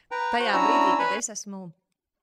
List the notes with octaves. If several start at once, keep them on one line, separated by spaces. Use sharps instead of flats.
B4 G5 A#5
F#4 C5 F#5
C#4 D4 E4 F#4 A#5 E6
B4 C#5 G#5 B5